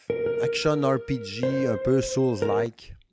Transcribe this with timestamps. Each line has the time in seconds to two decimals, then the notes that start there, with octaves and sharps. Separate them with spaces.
0.10 A#4
0.26 A#4
1.43 C5
2.42 A#4